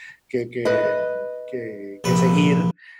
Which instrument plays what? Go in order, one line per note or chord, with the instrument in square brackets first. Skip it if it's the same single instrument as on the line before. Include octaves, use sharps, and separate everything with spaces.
[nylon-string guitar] B4 D#5
[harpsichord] A#1 C3 B4